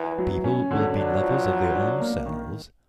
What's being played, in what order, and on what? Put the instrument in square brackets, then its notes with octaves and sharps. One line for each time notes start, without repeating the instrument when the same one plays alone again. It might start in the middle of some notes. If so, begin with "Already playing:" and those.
Already playing: [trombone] E3
[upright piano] F#3
C#4
[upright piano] D3 [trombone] F#3
[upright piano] D4
F3
F3
D4
A#3
D#3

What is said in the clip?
People will be lovers of their own selves,